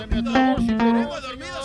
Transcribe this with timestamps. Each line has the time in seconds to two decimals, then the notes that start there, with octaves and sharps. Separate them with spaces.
0.11 A#3
0.35 C4
0.57 A#3
0.69 A3
0.79 A#3